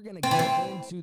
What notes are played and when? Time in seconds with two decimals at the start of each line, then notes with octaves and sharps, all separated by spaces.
0.23 C4
0.31 E3
0.39 C4